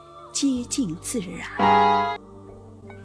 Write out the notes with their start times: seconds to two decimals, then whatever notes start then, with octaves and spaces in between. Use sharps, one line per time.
1.59 G2 G#4 F5 G#5 A#5 B5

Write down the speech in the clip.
接近自然。